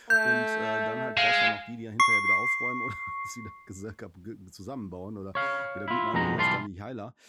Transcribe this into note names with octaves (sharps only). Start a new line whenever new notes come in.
A3 G6
G#3 F5
C#6 C7
C#5 F5
E4 F4
F2 B2 G#3 D#4 A#5
B1 E3 G3 F4 A5 C6